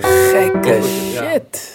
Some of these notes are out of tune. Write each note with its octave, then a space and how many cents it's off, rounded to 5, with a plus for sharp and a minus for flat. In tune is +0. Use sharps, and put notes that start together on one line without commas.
F#4 +40 B4 +25
G3 -30 E4 +0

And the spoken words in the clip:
Gekke Overigens, ja. shit.